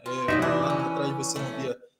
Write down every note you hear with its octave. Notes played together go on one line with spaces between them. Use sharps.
F4
C3 F#3 D#4 F#4 D5 E5
E3 D4
C#4
A3 C#4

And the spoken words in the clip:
É, lá no, atrás você não via,